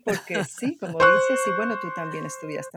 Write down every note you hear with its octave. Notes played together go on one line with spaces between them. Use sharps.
C5 C#6 F#6